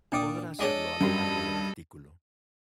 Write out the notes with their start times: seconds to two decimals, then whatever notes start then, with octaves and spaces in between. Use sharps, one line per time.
0.12 A#2 D4 D5 G5 D6 D#6
0.59 G#3 D4 G#4 A4 C#5 D#5 F#5
1.01 G2 C#4 F#4 A#4